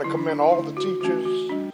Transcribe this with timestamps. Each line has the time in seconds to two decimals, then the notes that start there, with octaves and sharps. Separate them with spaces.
0.04 D3 F#3 C#4 E4
0.17 D4
0.29 D4
0.41 E4
0.52 D3 A3 D4 E4
0.77 F#4
1.01 E3 A3 C#4 F#4
1.26 F#4
1.49 G3 D4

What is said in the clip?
to commend all the teachers.